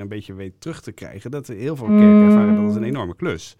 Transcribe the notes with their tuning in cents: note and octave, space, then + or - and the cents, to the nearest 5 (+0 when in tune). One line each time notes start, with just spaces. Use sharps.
G#3 +15